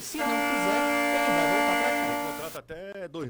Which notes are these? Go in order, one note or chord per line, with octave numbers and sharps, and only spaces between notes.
A#3 D4